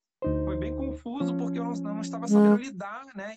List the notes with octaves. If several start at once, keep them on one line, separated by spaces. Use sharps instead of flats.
D2 D#4 C5
F3 C#4
G#3